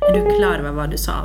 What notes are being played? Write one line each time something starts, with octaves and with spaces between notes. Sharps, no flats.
D5
G#4
G#4